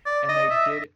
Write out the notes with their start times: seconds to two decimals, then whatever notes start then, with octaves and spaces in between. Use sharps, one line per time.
0.06 D5
0.29 D#5
0.50 E5